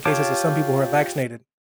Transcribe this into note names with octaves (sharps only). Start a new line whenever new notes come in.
F4 G4 C#5 A5 D6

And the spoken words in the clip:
cases of some people who are vaccinated.